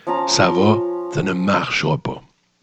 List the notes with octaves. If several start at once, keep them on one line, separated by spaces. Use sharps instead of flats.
F3 C#4 A5 A#5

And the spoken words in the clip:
ça va, ça ne marchera pas.